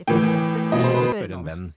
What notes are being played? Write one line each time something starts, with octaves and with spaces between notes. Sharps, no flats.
A2 E3 G5
B2 D#5
C5
B4